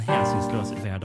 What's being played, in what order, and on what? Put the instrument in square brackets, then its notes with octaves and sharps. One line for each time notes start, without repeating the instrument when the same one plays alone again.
[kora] A#2 G3 D4 F4